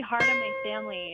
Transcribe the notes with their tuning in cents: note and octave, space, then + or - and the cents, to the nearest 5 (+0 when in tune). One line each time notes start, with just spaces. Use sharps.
C5 +35